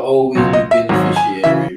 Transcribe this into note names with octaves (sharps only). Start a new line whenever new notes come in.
C#2 B2 F#3
D#5
E5
G#1 G#2 F#3
G#5
C#3 E3 E5